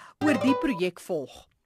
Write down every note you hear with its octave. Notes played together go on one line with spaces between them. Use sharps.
G4
D#5
C5
D5
B4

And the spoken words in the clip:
oor die projek volg.